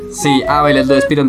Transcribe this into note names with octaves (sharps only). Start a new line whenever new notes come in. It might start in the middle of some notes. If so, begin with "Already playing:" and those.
G#5
E5
D5
C#5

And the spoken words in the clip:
Sí, a Vélez lo despidieron